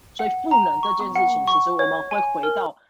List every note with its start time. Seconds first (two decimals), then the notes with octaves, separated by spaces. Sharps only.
0.19 F#5
0.51 A#5
0.83 C#6
1.15 F#5
1.48 C#6
1.79 C#5
2.11 G#5
2.43 A#4